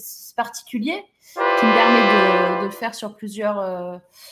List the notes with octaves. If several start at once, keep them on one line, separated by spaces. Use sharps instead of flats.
E4 F4 G4 B4 C5 D5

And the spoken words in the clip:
particulier qui me permet de, le faire sur plusieurs, euh,